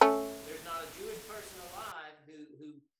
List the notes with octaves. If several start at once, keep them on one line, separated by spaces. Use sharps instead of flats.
A3 C#4